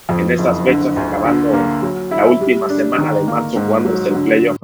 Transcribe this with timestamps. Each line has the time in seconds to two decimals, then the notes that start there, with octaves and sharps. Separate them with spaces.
0.09 F2
0.38 F#1
0.67 D3
0.96 D2
1.25 D3
1.53 A#3
1.82 F#3
2.11 E4
2.40 G3
2.69 D4
2.98 D#3
3.28 A#3
3.56 G#2
3.85 F#3
4.15 D3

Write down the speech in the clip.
en esas fechas, acabando la última semana de marzo jugándose el playoff